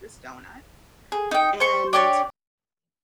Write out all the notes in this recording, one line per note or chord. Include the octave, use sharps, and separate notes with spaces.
G#4
D#4 G5
C5 C#6
D4 G4 C#5 D5